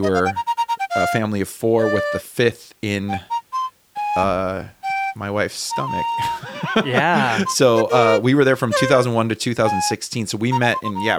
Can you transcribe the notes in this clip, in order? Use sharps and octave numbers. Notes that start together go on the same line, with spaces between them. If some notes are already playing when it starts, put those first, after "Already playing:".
D#5
F5
G5
A#5
A#5
A#5
A#5
G5
F5
D5
G5
A#5
C6
G#5
G5
A#5
C6
A#5
C6
C5
A#4
D5
C5
G#5
A#5
G#5
C6
C6
A#5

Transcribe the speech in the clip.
were a family of four with the fifth in uh, my wife's stomach. Yeah. so uh, we were there from 2001 to 2016. So we met in yeah,